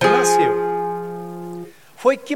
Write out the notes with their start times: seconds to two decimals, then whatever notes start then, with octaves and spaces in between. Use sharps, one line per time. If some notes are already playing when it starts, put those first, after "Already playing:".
0.01 F3 G#4